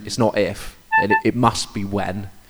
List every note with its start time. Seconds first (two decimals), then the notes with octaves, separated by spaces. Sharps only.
0.92 A5
1.11 A5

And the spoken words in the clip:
It's not if. It, it must be when